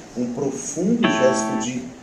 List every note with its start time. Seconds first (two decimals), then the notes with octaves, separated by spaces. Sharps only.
1.04 A3 E4 A4 C#5 G5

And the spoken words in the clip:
um profundo gesto de